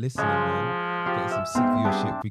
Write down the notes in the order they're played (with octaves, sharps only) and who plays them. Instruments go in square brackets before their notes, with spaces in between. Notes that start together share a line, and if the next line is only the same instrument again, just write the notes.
[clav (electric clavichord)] C#3 [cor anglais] F3 [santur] G#3
[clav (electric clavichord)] F4 G4 C5
[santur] E5
[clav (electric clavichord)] G#2 C4 F5 [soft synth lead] B3 [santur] G5 C6
[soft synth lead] G3 [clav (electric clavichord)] B3 G4 G#4 [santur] C4 D4 D6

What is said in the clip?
listening, man. Getting some sick viewership. We